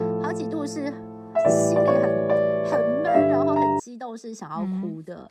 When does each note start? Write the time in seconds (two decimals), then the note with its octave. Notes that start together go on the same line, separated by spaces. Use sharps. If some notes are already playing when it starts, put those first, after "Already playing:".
Already playing: A2 F3 A4
1.35 E5
1.45 A2 E3 G3 D5
1.76 D5
1.88 C#5
2.30 D5
2.72 D5
3.07 F5
3.14 G2 D3 G3 E5
3.56 A#5